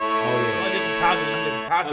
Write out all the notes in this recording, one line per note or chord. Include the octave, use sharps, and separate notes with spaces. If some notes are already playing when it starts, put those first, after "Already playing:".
A3 E4 C#5